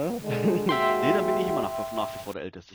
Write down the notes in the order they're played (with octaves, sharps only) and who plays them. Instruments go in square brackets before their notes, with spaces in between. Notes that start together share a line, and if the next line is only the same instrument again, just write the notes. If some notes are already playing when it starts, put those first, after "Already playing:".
[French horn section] D3 G#3
[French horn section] D#2 G#3 F#4 [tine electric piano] E5 G5 C6